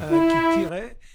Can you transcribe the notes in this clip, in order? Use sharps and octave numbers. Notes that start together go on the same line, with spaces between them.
E4